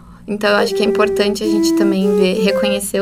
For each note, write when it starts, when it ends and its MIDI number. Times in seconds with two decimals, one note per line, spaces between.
0.57 0.67 70
0.70 1.31 67
1.44 1.91 64
2.02 2.23 68
2.35 2.45 69
2.48 2.75 72